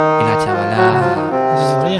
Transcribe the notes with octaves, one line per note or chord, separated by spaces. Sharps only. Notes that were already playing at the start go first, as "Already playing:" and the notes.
Already playing: D#3 D#4
F#4
F3 F4
F#3 F#4
F#4
F3 F4
D#3 D#4
C3 C4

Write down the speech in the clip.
Y la chavala... De categoría.